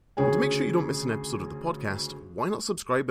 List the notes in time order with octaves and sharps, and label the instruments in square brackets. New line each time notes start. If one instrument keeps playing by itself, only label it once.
[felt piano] D2 C#3 G#4 C#5 G#5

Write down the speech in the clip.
And to make sure you don't miss an episode of the podcast, why not subscribe